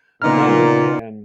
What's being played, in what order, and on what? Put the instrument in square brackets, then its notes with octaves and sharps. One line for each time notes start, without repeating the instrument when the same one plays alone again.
[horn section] A#2 [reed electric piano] C#3 F6 [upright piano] B3 D#4 A#5